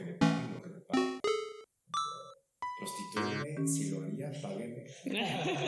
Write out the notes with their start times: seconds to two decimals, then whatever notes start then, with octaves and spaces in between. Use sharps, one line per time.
0.21 E3 A3 C#4
0.94 C4 F#4
1.24 G#4 A4
1.94 D6 E6
2.62 B5
3.17 G#2
3.57 D#3 C#4 G4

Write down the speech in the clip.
me paguen lo que me paguen. Prostituirme, si lo haría, páguenme.